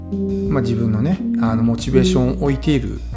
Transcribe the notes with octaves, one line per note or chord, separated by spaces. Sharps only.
G3
A#3
F#3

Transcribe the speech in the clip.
まあ、自分のねあのモチベーションを置いている